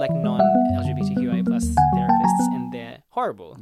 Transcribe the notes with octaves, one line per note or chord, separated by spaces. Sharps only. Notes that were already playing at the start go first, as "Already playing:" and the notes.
Already playing: D5 E5
E3
G#3
G3 E5 F#5
B3
F#2
D3
G3
B3
F#3
A#3
D#2
D3 F#5 G#5
F#3
A#3 G5 A5
F#3 G#5 A#5
B3